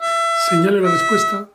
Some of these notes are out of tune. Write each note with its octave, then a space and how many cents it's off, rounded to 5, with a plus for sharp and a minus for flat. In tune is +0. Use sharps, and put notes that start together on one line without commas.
E5 +25
E5 -20